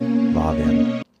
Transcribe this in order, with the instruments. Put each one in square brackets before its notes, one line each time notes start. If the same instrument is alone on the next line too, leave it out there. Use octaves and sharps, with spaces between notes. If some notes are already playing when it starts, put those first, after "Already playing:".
Already playing: [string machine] B2 A#3 C#4 C#5
D#5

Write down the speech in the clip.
wahr werden.